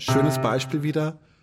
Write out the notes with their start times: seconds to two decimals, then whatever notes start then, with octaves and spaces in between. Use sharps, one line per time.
0.08 C3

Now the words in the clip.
schönes Beispiel wieder.